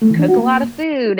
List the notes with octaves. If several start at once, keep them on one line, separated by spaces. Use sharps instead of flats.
A3
E3
D4
F#4
A#3